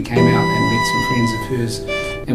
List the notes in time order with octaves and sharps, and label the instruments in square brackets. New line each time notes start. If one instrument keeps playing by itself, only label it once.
[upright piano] E3 G3 [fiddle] B5
[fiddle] D5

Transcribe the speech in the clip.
came out and met some friends of hers, and